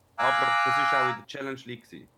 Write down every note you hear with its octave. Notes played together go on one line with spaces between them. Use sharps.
F5 G#5 A#5 D6 E6 F#6